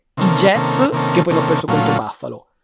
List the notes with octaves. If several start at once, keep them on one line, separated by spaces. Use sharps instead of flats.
C3 D#3 A#3 C#4 A4
C3 D#3 A#3 C#4 A4
C3 D#3 A#3 C#4 A4
C3 D#3 A#3 C#4 A4
A#2 F#3 A3 C#4 F4